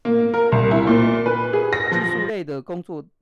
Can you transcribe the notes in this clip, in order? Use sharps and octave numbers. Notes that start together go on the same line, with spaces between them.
A#3
A#4
C2
E4
A#2
B4
G#4
A#6
F3